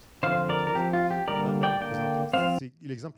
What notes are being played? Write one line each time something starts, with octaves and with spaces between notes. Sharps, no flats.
D3 F3 C4 C5 F5
A#4 D5
A#4
F3 C4 G4
F4
G4
D3 G3 A#3 A#4 D5
D5 G5
D3 A#3 D5 G5
F3 C4 C5 F5